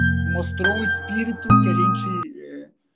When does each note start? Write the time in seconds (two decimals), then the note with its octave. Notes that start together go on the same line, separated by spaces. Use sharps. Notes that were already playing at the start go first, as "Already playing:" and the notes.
Already playing: F2 C3 F3 A#3 G6
0.64 G6
1.50 A#2 G#3 C4 D#6